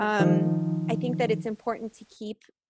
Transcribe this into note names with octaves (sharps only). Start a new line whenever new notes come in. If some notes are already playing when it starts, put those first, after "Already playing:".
D#3 F3 D#4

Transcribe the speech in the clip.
Um, I think that it's important to keep